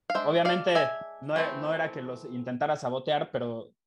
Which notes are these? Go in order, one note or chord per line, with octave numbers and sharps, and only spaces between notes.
F5
G#3 D4 C5 E5
D5 F5
E5 G#5
E3 A3 C4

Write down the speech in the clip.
obviamente no, no era que los intentara sabotear, pero